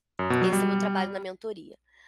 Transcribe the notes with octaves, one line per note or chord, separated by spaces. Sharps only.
F#2
B2
F#3
G3